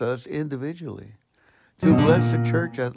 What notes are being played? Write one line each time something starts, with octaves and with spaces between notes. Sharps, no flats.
F#3
B2
D3
A#2